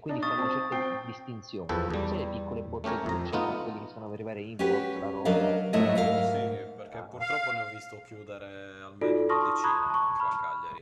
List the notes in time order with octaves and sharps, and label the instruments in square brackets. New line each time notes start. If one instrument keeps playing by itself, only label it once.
[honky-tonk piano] D4 D#4
[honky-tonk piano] B1 [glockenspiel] C#6 D#6 A6
[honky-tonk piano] C4 A5
C4 G5 C7
[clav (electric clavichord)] E2 F3 A4 B4 G5
E2 G3
A3 C#4 G4 A#4 C#5
F2 A#5
A3 B3 D#4 F4
[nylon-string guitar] C#4 F#4 G4 B4
F#3 D4 A#4 B4 D#5 F5
G#2 F#3 A3 E4 C#5 D#5
G#2 A#4 F5
[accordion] F5
[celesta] D#4 F4 F#4 A4 D5
A5 C6 C#6 D#6 F6 A#6
A#5 B5 C#6 D#6 F#6 G#6
A5 C#6
B5 F6